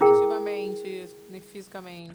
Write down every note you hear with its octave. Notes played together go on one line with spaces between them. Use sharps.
E4 G#4 A#4 G5